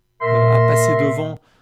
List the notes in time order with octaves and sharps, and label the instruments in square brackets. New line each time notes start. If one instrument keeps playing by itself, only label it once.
[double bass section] A#2 [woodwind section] A#4 E5 C6